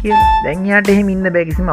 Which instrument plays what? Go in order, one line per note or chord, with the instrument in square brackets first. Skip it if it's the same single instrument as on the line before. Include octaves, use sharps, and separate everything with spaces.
[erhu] A5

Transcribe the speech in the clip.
කියලා. දැන්යාට එහෙම ඉන්න බෑ කිසිම